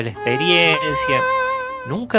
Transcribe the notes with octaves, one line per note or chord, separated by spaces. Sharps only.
G#4
C5